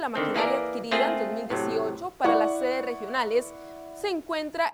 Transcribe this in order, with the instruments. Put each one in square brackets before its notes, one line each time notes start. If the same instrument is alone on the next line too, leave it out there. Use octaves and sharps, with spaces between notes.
[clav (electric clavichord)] D3 D#3 C4
E3 A#3 G#4 A#4 D5
A3 A#3 C4 F4 G#4
A2 C3 F#3
[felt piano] E4 D5 F#5 C#6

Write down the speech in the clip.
la maquinaria adquirida en 2018 para las sedes regionales se encuentra